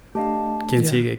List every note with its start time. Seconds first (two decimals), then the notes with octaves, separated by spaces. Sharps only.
0.15 A3 D4 G4 D#5 F5 A5